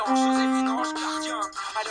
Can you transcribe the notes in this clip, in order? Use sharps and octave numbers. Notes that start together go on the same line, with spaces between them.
C4
D#4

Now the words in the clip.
en Joséphine Ange gardien. Allez,